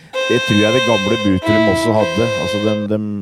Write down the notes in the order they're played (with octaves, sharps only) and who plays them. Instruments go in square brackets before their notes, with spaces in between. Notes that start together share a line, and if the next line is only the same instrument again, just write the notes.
[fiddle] C5
E4
C5